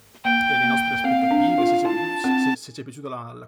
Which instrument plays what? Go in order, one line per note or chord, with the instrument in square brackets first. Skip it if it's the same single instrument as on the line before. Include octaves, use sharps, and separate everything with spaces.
[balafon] A#3 [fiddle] G5
[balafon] A#3
[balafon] C4 [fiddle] F5
[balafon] D4
F4
[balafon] E4 [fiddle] A5
[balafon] C4